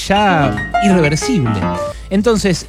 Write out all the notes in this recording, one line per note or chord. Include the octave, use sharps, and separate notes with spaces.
F7
C#4
G#2
A#6
F5
F3
C#7
G#4
B1
F2
D5